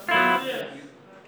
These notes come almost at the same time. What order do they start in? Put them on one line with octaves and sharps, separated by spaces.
F4 E4 F#3 B3